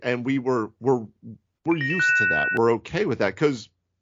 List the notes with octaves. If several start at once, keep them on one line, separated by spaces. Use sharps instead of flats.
D7
A#6
E7
F#6
E7